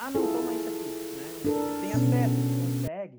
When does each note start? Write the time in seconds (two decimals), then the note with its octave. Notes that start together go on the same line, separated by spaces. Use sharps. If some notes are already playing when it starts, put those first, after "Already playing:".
0.15 E4 F4 G#4 A4
1.45 D4 A4 A#4
1.94 B2 B3 C#4 D4